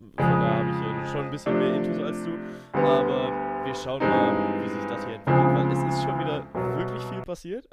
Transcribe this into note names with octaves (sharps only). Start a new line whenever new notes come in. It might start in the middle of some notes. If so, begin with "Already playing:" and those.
F2 C#3 F3 G#3
C3 F3 A3 D4
D2 D3 G3 B3
G2 E3 G#3 C4 D#4
D2 C#3 F3 G#3 C4
C2 B2 F#3